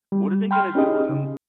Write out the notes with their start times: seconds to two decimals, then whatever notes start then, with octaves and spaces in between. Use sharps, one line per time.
0.12 G3
0.51 G5 B5 C6 F6
0.75 C#4 D#4 G4 G#4 D#5
1.09 C#3